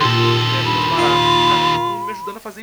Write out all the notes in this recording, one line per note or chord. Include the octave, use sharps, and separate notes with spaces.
D#2 A#2 G4 A4 C6
G2 B5
F4